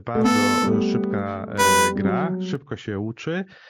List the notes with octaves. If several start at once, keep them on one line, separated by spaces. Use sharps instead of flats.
A3
B3 A4
G3
A3
G3 B4
G3
F#3